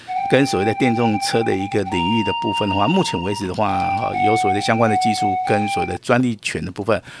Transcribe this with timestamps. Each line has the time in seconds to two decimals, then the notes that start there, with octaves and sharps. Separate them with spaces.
0.08 F#5
0.15 G5
1.86 G5
1.91 A#5
3.68 G5
4.12 F#5
4.56 G5
4.85 F#5
5.15 F#5
5.44 G5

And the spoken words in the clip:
跟所谓的电动车的一个领域的部分的话，目前为止的话，哈，有所谓的相关的技术跟所谓的专利权的部分，